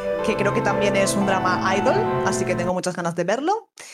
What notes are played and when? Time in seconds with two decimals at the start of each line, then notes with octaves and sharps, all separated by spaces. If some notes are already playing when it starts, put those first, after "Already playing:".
Already playing: G3 B4 D5
0.12 E3
0.18 A4 C5
0.32 C3
0.44 A4 C5
0.51 C3
0.61 C5
0.70 A3 B4 D5
0.89 E3
0.96 C5 E5
1.08 A2
1.21 F#5 A5
1.27 A2
1.47 A3 F#5 A5
1.67 F#3 F#5 A5
1.85 B2 E5 G5
2.04 B2 C5 E5
2.23 A3
2.43 F#3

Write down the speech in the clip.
que creo que también es un drama idol, así que tengo muchas ganas de verlo.